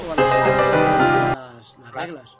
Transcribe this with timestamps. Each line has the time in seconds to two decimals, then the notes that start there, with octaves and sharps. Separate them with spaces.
0.18 C3 G#4 C5
0.31 C5 D#5
0.45 G3 C5 D#5
0.59 B4 D5
0.73 D#3 G4 B4
0.87 G4
0.99 C3 F4
1.14 G4